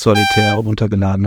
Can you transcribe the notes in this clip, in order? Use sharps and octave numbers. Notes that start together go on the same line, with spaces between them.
G5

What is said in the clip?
Solitär runtergeladen